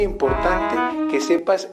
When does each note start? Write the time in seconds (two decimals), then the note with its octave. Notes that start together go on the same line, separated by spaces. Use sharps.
0.25 F#3 E4
0.36 G#3
0.47 F#3
0.59 G#3
0.76 B3
0.93 D#4